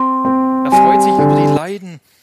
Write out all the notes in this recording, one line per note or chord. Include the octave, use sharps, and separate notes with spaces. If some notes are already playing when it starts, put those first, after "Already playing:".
Already playing: C4 C6
C4
G3 G#5
D3